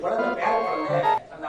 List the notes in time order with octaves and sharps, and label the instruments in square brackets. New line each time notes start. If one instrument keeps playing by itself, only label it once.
[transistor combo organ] B3 F4
[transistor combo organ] C5 C#5 [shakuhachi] A5
[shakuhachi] F#5
D#4
[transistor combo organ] D3 [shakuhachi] C5
[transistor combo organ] G#4 A#4 A#5 [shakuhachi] A5